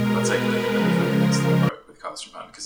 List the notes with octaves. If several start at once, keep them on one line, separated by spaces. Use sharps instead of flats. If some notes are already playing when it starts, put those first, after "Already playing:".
Already playing: B2 G#3 A#4
B4
C#3 F3 G#3 A#4
A#4